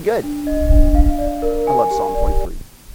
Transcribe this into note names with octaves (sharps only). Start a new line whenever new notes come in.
D4
D#5
D4
F5
D5
A#4
G#5
G4
D5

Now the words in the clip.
good. I love Psalm 23.